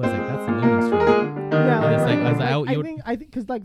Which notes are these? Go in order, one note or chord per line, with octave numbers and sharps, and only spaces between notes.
A#2 C4 C5
G#3
G#3
A#2
A#2 A#3 A#4
A#2
G#3 G#4
A#4
A#2 G#3 G#4
D3
G3
D3 D#3 D#4
G3
D#3 G3 D#4
F2
F2 D4
D3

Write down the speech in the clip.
It's like that's the loading screen. Yeah. and Like it's like, like, I like, like, oh, I think I think because like